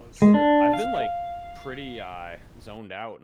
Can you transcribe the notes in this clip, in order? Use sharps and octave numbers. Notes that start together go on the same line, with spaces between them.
G#3
D4
F5